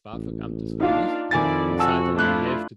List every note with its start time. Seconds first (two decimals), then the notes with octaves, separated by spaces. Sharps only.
0.13 A1
0.80 A#3 D4 D#4 F4 F5
1.31 F2 D#3 F3 E4 D5 G#5 A6
1.79 F#4 G#5 A5 E6
2.17 A3 D4 E4 F4 F#6